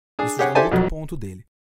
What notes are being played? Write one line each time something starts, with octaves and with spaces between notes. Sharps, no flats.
D4 G#4
G4 G#4 C#5 F#5
E4 G4 A4 C5 G#5 A5
B1 F2 F#3